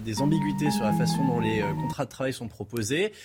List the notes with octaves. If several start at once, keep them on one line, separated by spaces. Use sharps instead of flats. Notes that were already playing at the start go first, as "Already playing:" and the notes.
G3 A#5
D3
G#3 G#5
E3
G#5
A#3 A5
F#3
D#3 A#5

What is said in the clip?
des ambiguïtés sur la façon dont les euh, contrats de travail sont proposés.